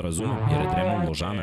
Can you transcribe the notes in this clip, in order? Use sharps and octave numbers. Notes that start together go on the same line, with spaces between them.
A2
G#2
A2
D3
F#3
F#3
F3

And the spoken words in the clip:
razumem, jer je Draymond ložana.